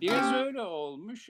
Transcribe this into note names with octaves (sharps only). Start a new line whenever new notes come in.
C4 C#4 E4 F#4 G4